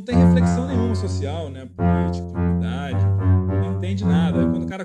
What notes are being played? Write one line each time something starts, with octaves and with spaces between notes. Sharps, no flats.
F2
F2
F#2
F2
F2
G2
F#2
G2
F2
E2